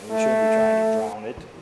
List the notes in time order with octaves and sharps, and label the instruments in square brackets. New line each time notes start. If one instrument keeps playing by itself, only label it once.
[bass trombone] A3